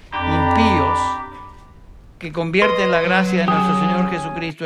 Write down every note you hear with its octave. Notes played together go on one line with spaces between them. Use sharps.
F2 D4 G4 A#5 B5
B4 D#5 C6
F#3
C#4 G4 G#4 G#5 D#6